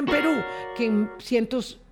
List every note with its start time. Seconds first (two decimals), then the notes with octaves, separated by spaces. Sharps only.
0.08 F#4 A#4 C#5 D5 F5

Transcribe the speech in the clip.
en Perú? Que en cientos